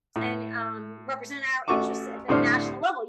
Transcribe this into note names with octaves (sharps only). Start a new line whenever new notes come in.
A2
A1 A3 F#4 C#6 D6
C2 A2 D3 C5 D5 F6